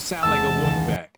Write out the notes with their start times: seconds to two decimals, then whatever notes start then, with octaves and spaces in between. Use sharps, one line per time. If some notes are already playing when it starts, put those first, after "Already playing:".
0.23 E2 C3 G#3 A5 E6
0.60 C#2 D#3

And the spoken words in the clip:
sound like a walk back.